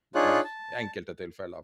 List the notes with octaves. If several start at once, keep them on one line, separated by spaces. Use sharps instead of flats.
D4 D#4 F4 G#4 C#5 F#6
A5